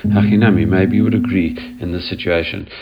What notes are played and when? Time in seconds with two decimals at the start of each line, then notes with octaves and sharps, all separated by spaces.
0.04 G#2 B2 G#3
0.87 B3